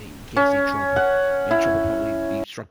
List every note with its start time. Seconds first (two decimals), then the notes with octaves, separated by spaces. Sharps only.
0.36 C#4
0.96 F#5
1.51 E4